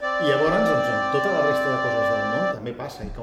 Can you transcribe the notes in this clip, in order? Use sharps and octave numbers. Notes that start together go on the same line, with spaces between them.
C4 D5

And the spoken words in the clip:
I llavors, doncs, amb tota la resta de coses del món també passa, i que